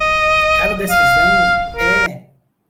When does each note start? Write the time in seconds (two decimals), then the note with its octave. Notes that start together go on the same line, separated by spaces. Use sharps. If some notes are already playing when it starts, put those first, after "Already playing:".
Already playing: D#5
0.90 F5
1.76 A#4